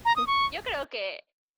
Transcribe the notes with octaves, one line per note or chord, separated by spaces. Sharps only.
A#5
D#6
C#6